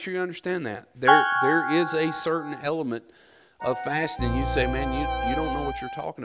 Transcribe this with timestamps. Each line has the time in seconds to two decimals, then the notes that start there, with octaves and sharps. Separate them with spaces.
1.07 G5 G#5 C#6 F6 F#6 G#6
3.61 F#5 A#5
4.19 A#1 E3 C4 C5 G5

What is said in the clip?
sure you understand that. There, there is a certain element of fasting. You say, man, you, you don't know what you're talking